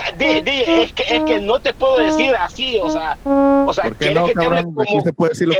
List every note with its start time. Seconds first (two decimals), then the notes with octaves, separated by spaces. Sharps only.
0.24 D#4
0.67 E4
1.10 D#4
1.97 D#4
2.82 D#4
3.26 C#4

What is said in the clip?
di, es, que, es que no te puedo decir así, o sea, o sea, ¿Por qué ¿quieres no, que te hable como, se puede decir lo que